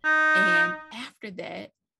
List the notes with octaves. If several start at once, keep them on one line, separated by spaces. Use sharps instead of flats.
D#4